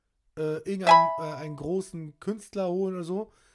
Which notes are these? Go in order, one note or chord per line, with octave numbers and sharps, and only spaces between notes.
E5 G#5 B5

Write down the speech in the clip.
äh, irgendeinen äh, einen großen Künstler holen oder so.